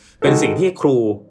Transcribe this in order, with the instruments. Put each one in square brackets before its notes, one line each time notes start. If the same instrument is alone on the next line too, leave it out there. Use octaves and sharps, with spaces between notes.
[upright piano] D#3 G#3 D#4 F#4 A4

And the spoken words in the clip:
เป็นสิ่งที่ครู